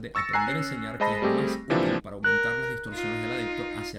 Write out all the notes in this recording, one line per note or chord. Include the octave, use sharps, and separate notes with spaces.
C#6 E6 A6 A#6 C#7
G#5 A#5 F#6 C7
C#4
G#3 C5 D#5 A5 B5 A#6
G3 A3 C4 G4 G#4
C3 E3 F3 A#3 C4 D4
A#4 F#6
D#4 F4